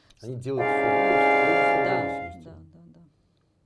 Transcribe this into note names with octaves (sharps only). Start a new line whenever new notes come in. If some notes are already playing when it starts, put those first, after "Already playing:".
C2 G#2 C#3 C#4 D5 F5